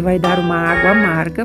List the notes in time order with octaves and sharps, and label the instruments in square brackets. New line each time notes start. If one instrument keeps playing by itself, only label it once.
[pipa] G4
[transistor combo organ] G#4 A#4 C#5